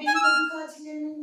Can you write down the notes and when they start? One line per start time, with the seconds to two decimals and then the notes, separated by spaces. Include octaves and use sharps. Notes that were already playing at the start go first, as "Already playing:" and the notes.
0.07 G#5
0.15 E6
0.24 F6